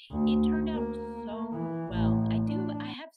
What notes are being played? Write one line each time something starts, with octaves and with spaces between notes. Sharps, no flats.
D2
A#3
E3
A1
D4